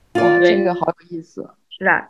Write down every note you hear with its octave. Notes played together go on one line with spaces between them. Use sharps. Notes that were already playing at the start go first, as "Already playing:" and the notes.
F4 D5